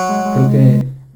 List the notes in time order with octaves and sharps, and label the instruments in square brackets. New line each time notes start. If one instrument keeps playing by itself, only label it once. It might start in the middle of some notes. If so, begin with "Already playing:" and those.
Already playing: [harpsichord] F#3
[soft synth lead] G#3
G#3